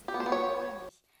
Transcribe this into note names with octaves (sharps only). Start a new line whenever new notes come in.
G4
B3
C5
B3
C#5